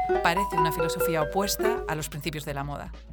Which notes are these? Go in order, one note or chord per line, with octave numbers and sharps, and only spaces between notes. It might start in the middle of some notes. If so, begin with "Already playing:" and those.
Already playing: F#5
F#4
G4 D#5
B5
G4
F#4 B5
B4
B4
D5
D5
F4
F#4 G#4